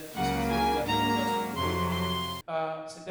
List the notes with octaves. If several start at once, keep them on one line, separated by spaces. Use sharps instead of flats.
C#2 C#3 F#3 A#3 F#5
G#5
G#2 F#3 A#3 A#5
F2 C3 F#3 C6
C6